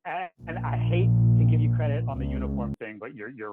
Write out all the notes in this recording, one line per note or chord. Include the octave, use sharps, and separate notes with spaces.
A#1
C#2